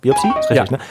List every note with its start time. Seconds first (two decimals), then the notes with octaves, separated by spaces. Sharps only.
0.12 G#5
0.18 B5
0.24 G5
0.30 C#6
0.36 D#5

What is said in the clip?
Biopsie? Ist richtig, Ja. ne?